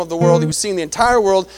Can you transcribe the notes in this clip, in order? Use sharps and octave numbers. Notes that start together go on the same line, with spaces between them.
D#3 A#3